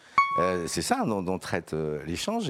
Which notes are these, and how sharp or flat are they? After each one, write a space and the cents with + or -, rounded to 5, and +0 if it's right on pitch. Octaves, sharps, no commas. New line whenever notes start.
C#6 +10